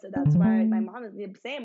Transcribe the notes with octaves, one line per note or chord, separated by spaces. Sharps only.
C#4
D3
F3
A3